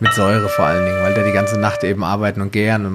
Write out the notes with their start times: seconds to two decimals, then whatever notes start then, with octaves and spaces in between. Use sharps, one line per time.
0.05 E6 A#6 F#7
0.45 D5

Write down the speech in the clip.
Mit Säure vor allen Dingen, weil der die ganze Nacht eben arbeiten und gären und